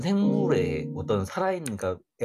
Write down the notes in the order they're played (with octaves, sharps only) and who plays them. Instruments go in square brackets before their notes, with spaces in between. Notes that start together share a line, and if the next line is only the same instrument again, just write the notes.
[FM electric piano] D3 E3 A#3 C4 D4 A#4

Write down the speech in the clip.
생물의 어떤 살아있는 그러니까